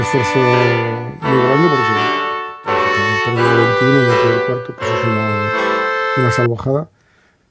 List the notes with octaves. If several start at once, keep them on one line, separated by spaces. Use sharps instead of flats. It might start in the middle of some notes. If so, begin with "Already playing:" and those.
Already playing: B3 D4
C3 G3
A2 E3 A3 F#4 A4
F#2 D3 G3
G2 F#3 A3 F#4 A4
F#2 E3 G3 G4 B4
B2 F#3 A3
B2 F#3 A3 A4 C5
A2 E3 G3